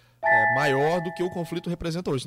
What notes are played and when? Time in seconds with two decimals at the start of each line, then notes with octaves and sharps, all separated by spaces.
0.23 E5 G#5 A5 A6 B6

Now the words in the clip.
é, maior do que o conflito representa hoje.